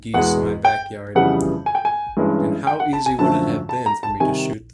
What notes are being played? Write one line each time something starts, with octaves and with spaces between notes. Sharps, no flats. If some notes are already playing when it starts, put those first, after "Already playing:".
E2 B2 G#3 F#5
G5
F2 C#3 E3 G3 B3 F#5
G#5
G5
G#5
G2 E3 G#3 C#4
G5
F#5
A5
G#5
F#2 D3 F3 A3 A5
A5
A#5
A5
C3 D#3 G3 G#5